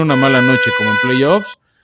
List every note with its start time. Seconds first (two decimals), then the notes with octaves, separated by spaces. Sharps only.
0.09 B4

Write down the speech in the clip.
una mala noche como en playoffs,